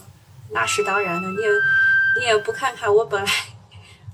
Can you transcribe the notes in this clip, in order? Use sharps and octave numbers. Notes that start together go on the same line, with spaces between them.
E6
G6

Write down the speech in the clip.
那是当然的，你也你也不看看我本来，